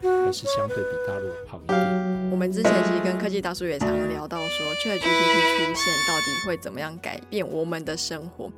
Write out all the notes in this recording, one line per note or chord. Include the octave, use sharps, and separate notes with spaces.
F#4
C#5
B4
F#3 G4 F5
F3 G#3 A3
D2
D5
E4 B4
C#6 A6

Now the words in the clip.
还是相对比大陆好一点。我们之前其实跟科技大叔也常常聊到说，ChatGPT 出现到底会怎么样改变我们的生活？